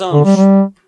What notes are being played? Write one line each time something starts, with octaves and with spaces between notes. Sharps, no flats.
D3
G3
G3